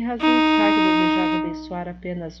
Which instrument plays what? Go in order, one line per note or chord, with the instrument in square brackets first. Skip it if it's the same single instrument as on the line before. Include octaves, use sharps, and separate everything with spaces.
[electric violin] D#4